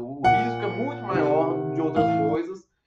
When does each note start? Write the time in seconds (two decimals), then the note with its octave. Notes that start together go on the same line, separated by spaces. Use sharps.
0.24 A#2 F#5
1.10 C3 D#3
1.96 A2 E3 F5